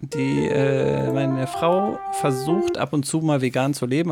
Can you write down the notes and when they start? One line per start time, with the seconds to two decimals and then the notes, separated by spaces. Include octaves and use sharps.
0.13 A#4
0.36 A4
1.07 E4
1.31 F4
1.54 G4
1.78 G4
2.49 F4